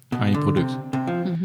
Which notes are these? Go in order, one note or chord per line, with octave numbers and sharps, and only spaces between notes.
B2
D3
C3
C3
F3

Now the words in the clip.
aan je product. Mhm.